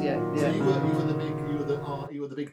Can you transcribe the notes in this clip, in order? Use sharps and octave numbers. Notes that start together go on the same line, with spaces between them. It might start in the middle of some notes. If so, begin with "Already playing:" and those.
Already playing: D#3 F#3
A#2
D#3
C#3
D#3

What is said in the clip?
Yeah, yeah. So you were you were the big you were the uh, you were the big